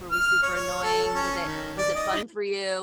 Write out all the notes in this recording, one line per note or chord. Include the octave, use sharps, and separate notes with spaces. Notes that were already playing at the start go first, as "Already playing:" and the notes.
F6
C#5
C#5
A4
C#4
D#3
D5
D#5